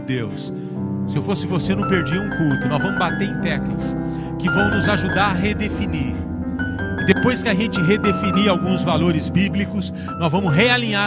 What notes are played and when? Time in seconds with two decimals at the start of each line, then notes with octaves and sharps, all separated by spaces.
0.18 D3
0.47 F#3
0.76 G2
1.05 G2
1.34 D3
1.63 G#1
1.82 E6
1.92 G#1 F6
2.12 G#6
2.21 D3
2.32 G6
2.50 G3 G6
2.79 G3 F#6
2.88 F6
2.97 F#6
3.09 D#3 G#6
3.38 C2
3.67 E3
3.96 E3
4.26 E3
4.47 F6
4.55 G1 F#6
4.72 G6
4.84 D#3 G#6
5.09 G#6
5.12 D#3 G6
5.42 D#2
5.71 D#3
6.01 F#2
6.30 D#3
6.59 G1 F#6
6.79 G6
6.88 F#2
6.98 G#6
7.16 F#3 G6
7.46 B3
7.75 D3 F6
8.04 F#2 E6
8.24 E6
8.33 G3 D#6
8.63 C3
8.92 F2
9.22 D#3
9.50 F#2
9.79 F#2
10.08 F#2 E6
10.37 A#3
10.47 F6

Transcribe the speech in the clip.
Deus. Se eu fosse você, não perdia um culto. Nós vamos bater em teclas que vão nos ajudar a redefinir. E depois que a gente redefinir alguns valores bíblicos, nós vamos realinhar